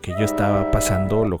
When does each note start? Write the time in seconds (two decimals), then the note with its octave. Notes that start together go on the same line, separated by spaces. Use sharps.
0.10 D#5
0.14 G#2 G3 E5
1.12 G3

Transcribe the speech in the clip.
que yo estaba pasando, lo